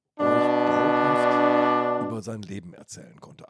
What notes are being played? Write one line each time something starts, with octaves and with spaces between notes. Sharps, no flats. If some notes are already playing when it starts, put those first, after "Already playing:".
B2 D4